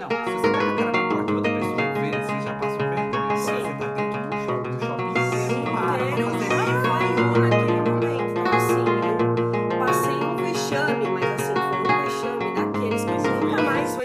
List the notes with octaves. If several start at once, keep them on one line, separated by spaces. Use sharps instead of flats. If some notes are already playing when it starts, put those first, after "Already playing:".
A#3 A#4
F#3
G#2 A#4
C#5
G#2 B4
A#3
F#3 F5
G#2
G#2
A#3 D#5
F#3
C#3 F5
G#3
C#3 D#5
G#3
C#3
G#3
C#3
G#3
C#3 C#5
G#3
C#3 D#5
G#3
C#3
G#3
C#3
G#3
B2
B2
A#3
F#3
B2 F5
B2
A#3
F#3
B2
B2
A#3
F#3
B2 D#5
B2
A#3 C#5
F#3
A#2 F5
A#2
G#3 D#5
F3
A#2
A#2
G#3
F3
F#4
A#2 G#4
A#2
G#3 F4
F3
A#2
A#2
G#3
F3
C#3 F#4
C#3
A#3
F#3
C#3
C#3
A#3
F#3
C#3 A#4
C#3
A#3 F#4
F#3
C#3 F#4 G#4
C#3
A#3
F#3
G#2
G#2
A#3
F3
G#2 A#4
G#2
A#3 B4
F3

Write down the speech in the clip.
Não, se você dá com a cara na porta e outra pessoa vê, você já passa uma vergonha. Agora Sim. você tá dentro de um shopping, o shopping inteiro Sim. para pra inteiro fazer... me vaiou naquele momento. Então, assim, eu passei um vexame, mas assim, foi um vexame daqueles que Esse eu nunca mais vou